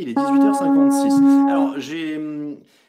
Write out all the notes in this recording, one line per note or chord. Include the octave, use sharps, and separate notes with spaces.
C#4